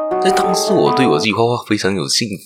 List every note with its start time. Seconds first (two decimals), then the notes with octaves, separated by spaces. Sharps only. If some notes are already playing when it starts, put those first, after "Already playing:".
Already playing: C#4 D#4
0.11 F#3 F#4
0.29 G3 G4
0.44 A4
0.49 G#3 G#4
0.67 A3 A4
0.86 B3 B4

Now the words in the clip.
在当时，我对我自己画画非常有信，